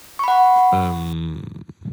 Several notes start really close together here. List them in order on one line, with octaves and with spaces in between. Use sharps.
C#6 B5 F#5